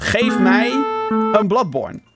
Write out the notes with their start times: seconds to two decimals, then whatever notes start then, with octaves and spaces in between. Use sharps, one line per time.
0.22 A3
0.28 B3 G#4
0.70 A4
1.10 A3 A4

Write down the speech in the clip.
Geef mij een Bloodborne.